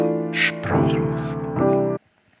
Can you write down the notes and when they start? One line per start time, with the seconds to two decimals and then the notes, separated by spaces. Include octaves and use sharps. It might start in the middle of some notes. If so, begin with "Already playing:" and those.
Already playing: E3 A3 D4 F4
0.71 D2 C3 E3 A3
1.56 C3 E3 G3 D4 G4